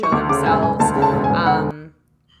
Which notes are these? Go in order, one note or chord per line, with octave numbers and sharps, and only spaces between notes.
C#6
D2 D6
C#3 D6
E1 G#5
E1 G#5
D2 A5
C#3
A5
E1
G#5
E1
D3 F#5